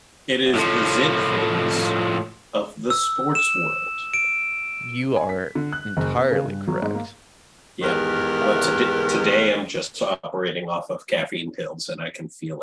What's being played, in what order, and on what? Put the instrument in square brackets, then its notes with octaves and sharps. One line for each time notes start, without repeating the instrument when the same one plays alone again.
[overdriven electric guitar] A2 F3
[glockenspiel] E6
E7
D7
[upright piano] G#5
B6
D3
F#6
F#1
B3
C#3
G2
F#3
G#2
A#3
[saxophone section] E2 G#2 D#3 G4 A#4 B4